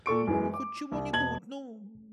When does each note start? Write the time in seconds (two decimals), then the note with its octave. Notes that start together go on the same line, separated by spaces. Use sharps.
0.06 A#2 A4 C#6 D7
0.27 F#2 E3 G#3
0.54 D6
0.92 C2
1.13 E1 A5 G#6 F#7